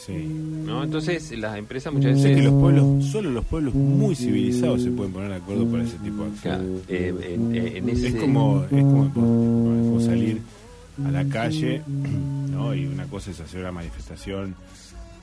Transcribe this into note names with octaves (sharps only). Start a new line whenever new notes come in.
D#3
C#3
C#3
B2
A#2
G#2
F#2
F#2
A#2
B2
C#3
C#3
A#2
C#3
D#3
C#3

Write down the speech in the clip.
Sí. ¿no? Entonces, las empresas muchas Sé veces... que los pueblos, solo los pueblos muy civilizados se pueden poner de acuerdo para ese tipo de acciones. Claro, eh, en, eh, en ese... Es como, es como, vos, disculpa, es como salir a la calle, ¿no? Y una cosa es hacer una manifestación